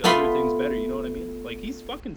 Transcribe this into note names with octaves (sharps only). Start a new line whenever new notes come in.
A3 B3 F4 B5 C6